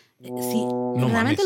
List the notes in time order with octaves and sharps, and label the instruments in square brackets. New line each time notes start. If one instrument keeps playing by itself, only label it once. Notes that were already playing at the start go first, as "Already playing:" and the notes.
[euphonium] B2